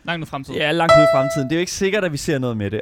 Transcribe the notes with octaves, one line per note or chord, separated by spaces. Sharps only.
E5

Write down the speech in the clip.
Langt ud i fremtiden. Ja, langt ude i fremtiden. Det er jo ikke sikkert, at vi ser noget med det.